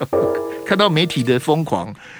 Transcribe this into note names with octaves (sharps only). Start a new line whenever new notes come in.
E4 G#4 A#4 C5 D5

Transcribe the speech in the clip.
看到媒体的疯狂